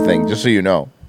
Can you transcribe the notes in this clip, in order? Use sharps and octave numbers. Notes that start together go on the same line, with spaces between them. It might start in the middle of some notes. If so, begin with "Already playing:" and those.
Already playing: A3 D#4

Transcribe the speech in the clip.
thing. Just so you know.